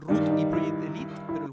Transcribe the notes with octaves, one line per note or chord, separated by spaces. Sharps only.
G2 D#3 G3 D4
D#4
E4
E4